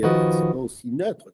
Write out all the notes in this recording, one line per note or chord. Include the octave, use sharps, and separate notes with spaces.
D#3 F3 F#4 B4 D#5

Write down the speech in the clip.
pas aussi neutre.